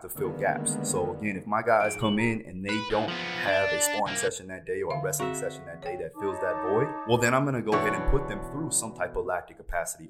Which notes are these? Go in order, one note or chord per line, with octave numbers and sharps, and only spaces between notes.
D3 D#3 G3 G#3 A#3 B3
F6
F2 G#2 D7
F#7
A#5
B4
G#2
F3 B3
D4 D5
C2 A#3
D3 E5 F5
C4 F#4 G#4 E5 F5
C#5 G5
D#4 C#5 A5 D6
B2 E3 B3 D4 C#5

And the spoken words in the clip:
to fill gaps. So again, if my guys come in and they don't have a sparring session that day or a wrestling session that day that fills that void, well, then I'm going to go ahead and put them through some type of lactic capacity